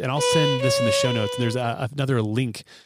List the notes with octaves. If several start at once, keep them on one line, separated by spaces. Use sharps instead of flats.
B4
C#5
B4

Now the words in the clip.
And I'll send this in the show notes. And there's a, another link